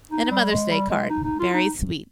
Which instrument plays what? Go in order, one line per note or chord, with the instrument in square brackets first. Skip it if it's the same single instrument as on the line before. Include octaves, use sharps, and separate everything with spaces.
[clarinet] D#4
G3
G#3
G3
G#3
D#4
D#4
F4
D#4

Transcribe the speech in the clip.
and a Mother's Day card. Very sweet.